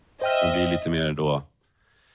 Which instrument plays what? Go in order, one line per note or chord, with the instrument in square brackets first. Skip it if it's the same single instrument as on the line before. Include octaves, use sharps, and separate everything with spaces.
[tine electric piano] C5 G5 F6 [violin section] D#5 E5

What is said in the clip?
hon blir lite mer då...